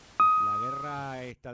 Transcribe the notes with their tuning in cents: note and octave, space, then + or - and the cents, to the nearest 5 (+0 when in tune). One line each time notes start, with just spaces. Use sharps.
D#6 +15